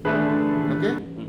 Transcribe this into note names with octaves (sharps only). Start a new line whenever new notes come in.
D3 A3 D4 G#4 B4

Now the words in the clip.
oke? Mm-mm.